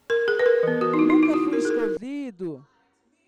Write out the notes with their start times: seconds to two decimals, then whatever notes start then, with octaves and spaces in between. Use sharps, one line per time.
0.10 A#4
0.28 G#4
0.39 B4
0.46 A#4
0.63 E3 B3
0.81 F#4
0.94 D#4
0.99 E4
1.10 D#4
1.23 E4
1.34 F#4
1.53 A#4
1.65 G#4
1.70 A#4